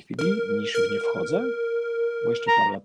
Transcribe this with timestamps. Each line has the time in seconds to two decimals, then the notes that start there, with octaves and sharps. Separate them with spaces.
0.19 A#4
0.75 A#4
2.48 A#5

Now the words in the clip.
chwili, niż w nie wchodzę, bo jeszcze parę lat